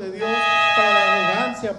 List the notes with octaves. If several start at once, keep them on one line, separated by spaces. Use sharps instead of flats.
D#5 E5 G#5